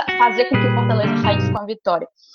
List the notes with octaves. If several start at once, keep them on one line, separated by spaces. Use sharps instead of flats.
F#4
A#2 G3 G#4 B4
D3 G3 G#3 A#3
B1 G2 D#4 A#5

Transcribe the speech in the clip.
fazer com que o Fortaleza saísse com a vitória.